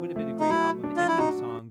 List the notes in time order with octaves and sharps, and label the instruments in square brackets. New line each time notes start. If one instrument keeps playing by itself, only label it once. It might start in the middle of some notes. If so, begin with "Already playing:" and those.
Already playing: [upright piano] F3 C4
A3
[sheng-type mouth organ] D#4
[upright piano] F#3 [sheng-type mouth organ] E4
[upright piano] D4
[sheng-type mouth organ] F4
E4
[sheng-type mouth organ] D#4 [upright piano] F#4